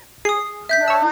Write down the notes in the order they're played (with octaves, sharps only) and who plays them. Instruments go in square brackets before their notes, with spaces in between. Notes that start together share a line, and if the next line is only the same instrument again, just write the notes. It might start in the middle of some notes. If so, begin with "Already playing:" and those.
[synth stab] G#4 [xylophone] D#6 C7
[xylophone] E5 G6 B6
[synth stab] C#5 E6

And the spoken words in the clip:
No,